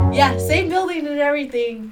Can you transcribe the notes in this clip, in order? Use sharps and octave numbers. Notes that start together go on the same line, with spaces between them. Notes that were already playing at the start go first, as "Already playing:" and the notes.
Already playing: F#2